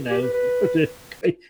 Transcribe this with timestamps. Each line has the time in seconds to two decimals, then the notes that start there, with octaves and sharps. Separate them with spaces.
0.11 G4
0.22 B4
0.33 B4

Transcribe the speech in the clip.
know, he's